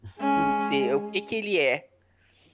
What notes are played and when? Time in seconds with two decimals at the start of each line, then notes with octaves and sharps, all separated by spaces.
0.19 G#3 C#4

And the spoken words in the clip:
se, o que, que ele é.